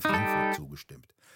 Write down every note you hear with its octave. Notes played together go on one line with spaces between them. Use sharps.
G3 D#4 G4 A4